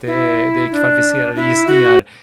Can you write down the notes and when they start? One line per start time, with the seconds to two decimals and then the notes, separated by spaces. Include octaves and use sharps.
0.07 E4
0.72 D4
1.36 E4
1.67 F#4